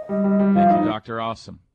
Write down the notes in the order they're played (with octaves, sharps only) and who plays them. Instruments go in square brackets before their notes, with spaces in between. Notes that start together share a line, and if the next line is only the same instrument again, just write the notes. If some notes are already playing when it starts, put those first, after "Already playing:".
Already playing: [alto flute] D#5
[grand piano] G3
G3
G3
[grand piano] F3 [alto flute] F5
[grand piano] D#4 [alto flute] D#5